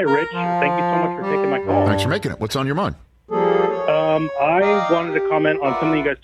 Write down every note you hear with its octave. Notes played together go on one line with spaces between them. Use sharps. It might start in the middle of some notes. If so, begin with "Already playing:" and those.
A#4
F3
G3
G2
F3 G3 A#3 G#4 A4
C#5
D5 D#5 F5 G5 A#5
G4
F4 A#4 B4 D5 E5 F#5